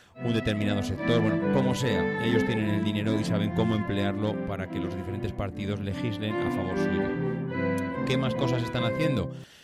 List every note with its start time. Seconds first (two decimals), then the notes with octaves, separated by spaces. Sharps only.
0.16 C3 F3 B3 E5
0.57 D2 D3 G3 B3
0.98 A2 E3 B3 E4 D5
1.39 G2 D3 G3 B4
1.80 D3 G3 B3 A4
2.21 D2 C3 G3 C4
2.61 A2 F3 A3 E4
3.02 D3 F3 A3 C4 E4
3.43 F2 C3 F3 F4
3.84 B2 G3 D4
4.25 F2 C3 G3 C4 G4
4.65 C3 E3 G3 C4 E4 F4
5.07 B2 G3 B3
5.47 F2 D3 A3
5.88 F2 C3 G3 D4
6.29 C3 E3 B3 D4 F4
6.70 G2 E3 G3 B3 D4 G4
7.11 D2 C3 E3
7.51 G2 F3 C4 E4 B4
7.92 D2 C3 E3 A3 C5
8.33 B2 B3 E4 B4
8.74 C3 E3 G3 C5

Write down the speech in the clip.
un determinado sector, bueno, como sea, ellos tienen el dinero y saben cómo emplearlo para que los diferentes partidos legislen a favor suyo. ¿Qué más cosas están haciendo?